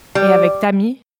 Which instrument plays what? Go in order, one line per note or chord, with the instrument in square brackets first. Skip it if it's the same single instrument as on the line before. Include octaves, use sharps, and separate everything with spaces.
[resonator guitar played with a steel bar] G3